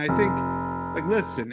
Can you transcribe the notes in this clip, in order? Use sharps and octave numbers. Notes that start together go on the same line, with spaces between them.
F1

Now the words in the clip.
I think, like, listen,